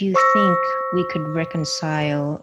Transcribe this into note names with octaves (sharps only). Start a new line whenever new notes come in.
C5 C#6 E6 A#6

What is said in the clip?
you think we could reconcile